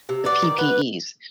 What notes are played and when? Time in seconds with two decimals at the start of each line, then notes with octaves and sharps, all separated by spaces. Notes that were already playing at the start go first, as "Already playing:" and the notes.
0.09 C3
0.25 B3 D5
0.42 D#3
0.58 B3 B4